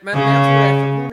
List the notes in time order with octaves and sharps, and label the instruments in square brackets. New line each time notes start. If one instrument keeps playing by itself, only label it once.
[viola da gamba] C#3